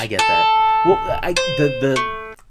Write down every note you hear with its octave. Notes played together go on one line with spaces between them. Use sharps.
A4
C5
A3